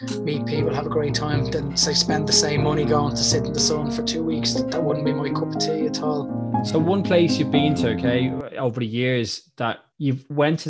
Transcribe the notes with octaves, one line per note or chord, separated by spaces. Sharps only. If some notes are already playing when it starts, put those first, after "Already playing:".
Already playing: A#2 C4
G#3
A#2
A#4
C2 G#4
A#2
C2
C2
F3
F3
G#2 G#4
G#3
C2 F4
F4
A#2
A#2
C2
A#3 G#4
A#3
A#3
A#2
C4 C5
D#5
D#3
C5
C4 A#4
D#3
G#3 F5
C4
C4
A#2
G#2 G#5
G#2
G#2
C4
F2 F5
F2
C3